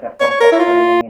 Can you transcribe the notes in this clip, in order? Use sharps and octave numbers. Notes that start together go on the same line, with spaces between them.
C#5
C#5
A#4
E4
F4